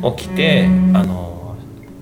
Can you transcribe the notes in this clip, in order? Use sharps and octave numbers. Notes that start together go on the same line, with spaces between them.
F#3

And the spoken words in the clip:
起きて、あの